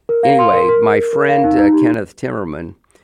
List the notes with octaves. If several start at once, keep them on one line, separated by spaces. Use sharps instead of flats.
A#4
F5
C6
A#4
A#4
A#4
A#4
A#4
F5
D#4
D#4
G4